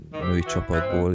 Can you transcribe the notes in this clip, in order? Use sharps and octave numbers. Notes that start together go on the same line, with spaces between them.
D#3
C3 G4
F#4
E3
E4
E3
C4
B2